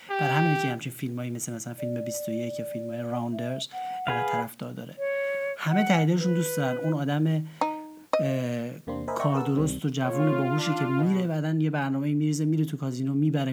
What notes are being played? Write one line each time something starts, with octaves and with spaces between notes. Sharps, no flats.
G4
D5
E5
F#5
G#4 B4 F5
C#5
F#5
B4
D#4
D#5
E2 C3 A#3 C4 D4 C6
A#4 C5 D#5 E5 G#5 B5
D5 E5 F#5 G5 A#5 C#6
G#4 A#4 B4 F#5 A5 E6
C#2 C3 D#3 G3 C4
A3 F4 C#5
D4
B2